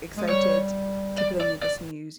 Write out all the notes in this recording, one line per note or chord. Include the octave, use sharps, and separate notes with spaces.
G#3
G3 C#5
D5
D5
D5